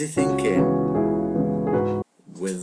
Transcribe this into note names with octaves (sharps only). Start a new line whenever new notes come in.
C#2 C#4 F#4
C#3 E3 G#3 B3 C#4 F#4
C#2 E4 G#4
C#3 E3 G#3 B3
G#4
G#2 F#4 B4